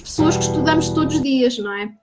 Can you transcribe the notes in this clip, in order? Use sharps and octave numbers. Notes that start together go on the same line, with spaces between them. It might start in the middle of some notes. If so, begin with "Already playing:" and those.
E2 B2 G3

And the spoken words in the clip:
pessoas que estudamos todos os dias, não é?